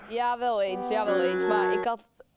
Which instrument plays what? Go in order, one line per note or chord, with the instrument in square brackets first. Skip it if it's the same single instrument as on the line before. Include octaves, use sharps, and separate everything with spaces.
[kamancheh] B3 G4
[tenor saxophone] F#3 [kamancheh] C#4 B4
[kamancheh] A#4 A5